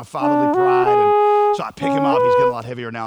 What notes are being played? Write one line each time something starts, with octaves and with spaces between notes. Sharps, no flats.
D4
F#4
G#4
C#4
B4